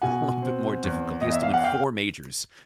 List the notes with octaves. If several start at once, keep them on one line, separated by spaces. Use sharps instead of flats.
B2 F#5 G#5
C4
E2
E2 D#5
E5
F5
F#5
F5 G5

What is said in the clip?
little bit more difficult. He has to win four majors